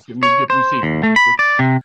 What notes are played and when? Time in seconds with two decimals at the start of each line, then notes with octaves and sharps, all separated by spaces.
0.23 C#5
0.50 C5
0.83 D#2
1.03 A3
1.16 B5
1.39 D5
1.59 C3